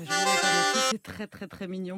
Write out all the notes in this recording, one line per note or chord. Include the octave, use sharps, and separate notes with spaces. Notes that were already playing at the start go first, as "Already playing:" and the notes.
D4 G4
G4 C5
F4
D4 G4
C4